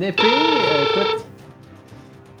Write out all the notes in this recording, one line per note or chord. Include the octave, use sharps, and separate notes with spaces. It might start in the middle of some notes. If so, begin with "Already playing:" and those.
A4 A#4